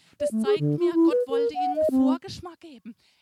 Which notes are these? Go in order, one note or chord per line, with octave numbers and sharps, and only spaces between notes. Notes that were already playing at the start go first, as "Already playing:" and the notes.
D5
A3
G#4
D3
F4
E4
B4
A#4
F#5
D#5
C4